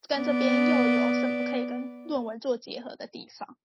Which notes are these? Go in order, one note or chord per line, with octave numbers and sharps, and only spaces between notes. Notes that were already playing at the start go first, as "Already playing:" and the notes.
B3 D5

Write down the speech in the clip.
跟这边又有什么可以跟论文做结合的地方？